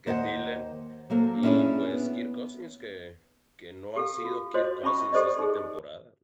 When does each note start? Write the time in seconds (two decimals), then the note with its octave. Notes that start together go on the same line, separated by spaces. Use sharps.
0.06 D#2 C5 D#5 E5 F#5
1.10 F#3 A#3 A4 C5
1.43 C#4 D4 E4 G4 G#4 C#5
1.91 B3
3.96 G4 A4 F5
4.25 F4
4.54 F#4 C5 C#5 D#5 C6
4.83 C#4 E5 A5 B5 C#6
5.13 G4 A4 C5 D5 D#5
5.39 D#4 G#4